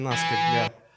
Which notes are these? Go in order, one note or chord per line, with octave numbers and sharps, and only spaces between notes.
E3